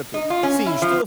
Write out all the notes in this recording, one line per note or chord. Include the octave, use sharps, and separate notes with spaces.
D#4
F4
C#4
E4
F3